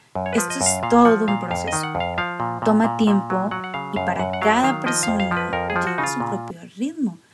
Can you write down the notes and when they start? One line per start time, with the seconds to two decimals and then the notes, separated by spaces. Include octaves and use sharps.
0.15 F#2
0.26 C#5
0.33 B4
0.38 F3
0.50 D#5
0.61 F#2
0.66 F5
0.83 A#2 F5
1.05 F3 F#5
1.28 A#2 F5
1.51 F2 F5
1.68 D#5
1.73 D#3
1.83 F#5
1.95 F2
2.00 F5
2.18 F3 F5
2.40 A#2
2.62 A#2
2.84 A#2
3.07 A#2
3.30 F#3
3.51 F#3 F#5
3.64 F#5
3.74 C#3 F5
3.96 F#2 F5
4.19 F#2 F#5
4.33 F#5
4.41 F#3 F5
4.63 D#3 F5
4.86 F3 D#5
5.03 F5
5.08 F2
5.20 F5
5.31 F3
5.37 B4
5.53 F2 A#4
5.70 G#4
5.76 F3
5.87 F#4
5.98 C#3 D#4
6.04 F4
6.20 A#2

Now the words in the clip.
esto es todo un proceso. Toma tiempo y para cada persona lleva su propio ritmo,